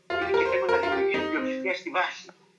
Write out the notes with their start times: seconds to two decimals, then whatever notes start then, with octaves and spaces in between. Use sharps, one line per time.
0.10 F4
0.22 G4
0.34 A#4
0.45 C5
0.69 A#4
0.83 F4
0.92 G4
1.14 D#4
1.37 C4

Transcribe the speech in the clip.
είναι και θέμα να δημιουργήσει πλειοψηφία στη βάση.